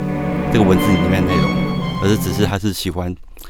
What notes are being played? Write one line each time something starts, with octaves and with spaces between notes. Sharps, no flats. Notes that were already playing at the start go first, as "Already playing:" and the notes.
Already playing: D#2 D3 F#3 B3
C6
C#6
C2 C3 F3 C6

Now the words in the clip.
这个文字里面内容了，而是只是他是喜欢，